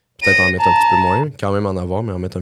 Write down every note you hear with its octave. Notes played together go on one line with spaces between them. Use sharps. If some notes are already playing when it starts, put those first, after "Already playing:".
A#6 D#7
A5 A#5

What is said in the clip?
peut-être en mettre un petit peu moins, quand même en avoir, mais en mettre un